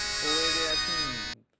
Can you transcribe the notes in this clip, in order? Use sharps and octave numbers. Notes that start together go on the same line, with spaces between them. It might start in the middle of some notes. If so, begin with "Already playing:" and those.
Already playing: G#3 C#4 F#4
D#5 D#6
B3 D#4 F#4 D#5 D#6